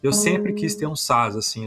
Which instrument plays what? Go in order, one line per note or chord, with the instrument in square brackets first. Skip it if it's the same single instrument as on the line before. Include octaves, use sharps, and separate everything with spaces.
[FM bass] G#3